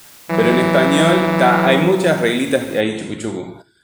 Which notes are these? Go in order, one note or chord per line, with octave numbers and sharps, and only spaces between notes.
E3 F#3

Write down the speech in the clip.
Pero en español hay muchas reglitas ahí chucu chucu,